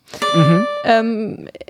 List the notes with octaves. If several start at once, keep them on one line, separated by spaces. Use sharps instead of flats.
D5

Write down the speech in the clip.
Ähm,